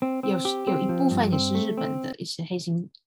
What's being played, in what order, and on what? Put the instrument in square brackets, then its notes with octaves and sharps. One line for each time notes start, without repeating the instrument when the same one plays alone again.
[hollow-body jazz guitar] C4
C4
G4
C4
F3
G2
C4
A3
C4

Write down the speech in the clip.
有有一部分也是日本的一些黑心。